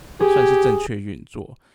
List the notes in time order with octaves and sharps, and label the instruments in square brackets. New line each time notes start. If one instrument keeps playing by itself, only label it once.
[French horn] G4 [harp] G#4